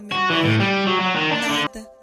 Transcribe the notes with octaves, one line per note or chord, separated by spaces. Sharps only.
F#4
E3
A2
G3
F#3
F#3
D#3
D4
D3